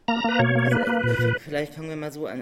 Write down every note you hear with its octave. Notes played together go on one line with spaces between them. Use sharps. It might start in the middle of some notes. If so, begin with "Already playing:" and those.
A#3 A#5
A#3 B4
B2 C#5
A#3
A#3 B4
A#3
A#2
A#2